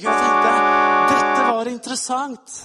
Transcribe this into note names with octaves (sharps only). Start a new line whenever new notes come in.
G#3 D4 F#4 C#5 D6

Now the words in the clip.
kunne tenkte dette var interessant.